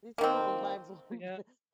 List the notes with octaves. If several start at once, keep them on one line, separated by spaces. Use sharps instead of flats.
D#3 A#3 C4